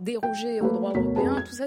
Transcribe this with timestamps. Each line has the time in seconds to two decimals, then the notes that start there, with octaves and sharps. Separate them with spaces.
0.23 G5
0.61 A3 A#3 B4
0.95 D2 B2 A#4 C#5 B6
1.16 F2 G#3 G#4 B4 A5
1.37 G#6